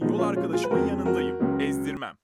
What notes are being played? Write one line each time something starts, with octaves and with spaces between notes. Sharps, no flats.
A#2 F3 G#3 B3 D#4
C#4 F4
C#4 F4
F4 G#4
B4
F2 C#3 G#3 F#4 A#4
F#4 A#4
C#2 C#3 F#3